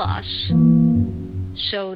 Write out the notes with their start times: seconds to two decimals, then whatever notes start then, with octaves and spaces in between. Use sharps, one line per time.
0.05 F#2
0.50 E3 A#3
0.95 F#2